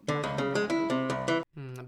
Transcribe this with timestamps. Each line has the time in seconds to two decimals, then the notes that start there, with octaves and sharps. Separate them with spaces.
0.08 D3
0.24 C#2
0.38 C#3
0.55 G#3
0.70 E4
0.90 C3
1.10 C2
1.28 E3